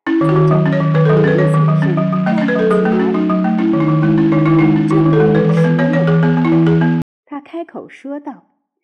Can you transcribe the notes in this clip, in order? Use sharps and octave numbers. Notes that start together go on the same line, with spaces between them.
C#4 E4
D#3
F#4
D#3
F#3
C#4
C#5
D#3
D#3 B4
F#3 A4
G#4
C#4 B4
D#3 C#5
D#3
F#3
C#4
F#3
F#3
A3 D#5
C#4 D#5
B4
F#3 A4
F#3 G#4
A3
F#4
C#4
F#3 D#4
F#3
A3
C#4 E4
D#3
D#4
D#3
G#3 E4
C#4 E4
D#3 D#4
D#3 E4
G#3 D#4
C#4
D#3 E4
D#3
A4
G#3
E3 B4
E3
B4
B3
B3 C#5
E3 C#5
E3 G#4
B3 G#4
B3
E4
E3
E3 G#4
B3